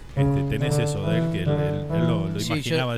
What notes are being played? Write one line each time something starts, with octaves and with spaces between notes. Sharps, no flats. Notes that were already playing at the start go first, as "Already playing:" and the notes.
C#3
D3
E3
D3
E3